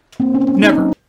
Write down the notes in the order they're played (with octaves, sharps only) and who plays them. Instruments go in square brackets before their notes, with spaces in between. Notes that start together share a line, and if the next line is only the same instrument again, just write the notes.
[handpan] A#3 C4
C#4
A#3 C#4
D#4
F#3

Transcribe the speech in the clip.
Never.